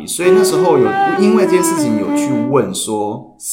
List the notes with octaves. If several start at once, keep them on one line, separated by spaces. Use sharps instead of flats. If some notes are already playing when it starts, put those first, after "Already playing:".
F#4
F#4
G4
F#4
E4
D4
D4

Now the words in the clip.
Oh, okay. 所以那时候有因为这件事情有去问说，